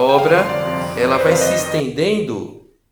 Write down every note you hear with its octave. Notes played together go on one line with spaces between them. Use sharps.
G5
G1 F5
F2 C3 F3 C6
G1 D5
F2 C3 F3
F2
C3 F3
F2 C5
B4
C3 F3 F5
F2 D#5
D#3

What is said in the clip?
obra ela vai se estendendo